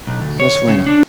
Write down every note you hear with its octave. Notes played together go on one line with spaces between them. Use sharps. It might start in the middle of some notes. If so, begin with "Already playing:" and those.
B1
D2
C#5
C#3
D4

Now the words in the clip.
no suena.